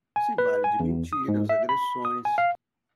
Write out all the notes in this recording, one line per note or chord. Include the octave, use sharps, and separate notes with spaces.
G#5
B4
G#5
E2
D#6
G#2
E5
B5
D#6
G#5
F5